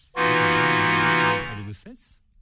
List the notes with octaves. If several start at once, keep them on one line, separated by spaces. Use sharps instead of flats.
E3 A#3 B3 D#4 F4 F#4